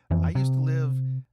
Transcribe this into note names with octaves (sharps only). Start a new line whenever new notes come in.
F2 E3
C3